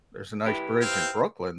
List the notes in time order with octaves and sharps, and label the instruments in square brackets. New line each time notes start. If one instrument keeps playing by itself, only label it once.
[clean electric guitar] E4 G4 B4
[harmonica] C4 F5 G5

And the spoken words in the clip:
there's a nice bridge in Brooklyn